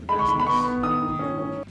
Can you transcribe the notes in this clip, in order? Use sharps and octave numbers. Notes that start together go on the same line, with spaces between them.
G#3 B5
C#6
D#3 B5
B5
B3 C#6
B3
D#3 D#6
D#3
C#4
C#4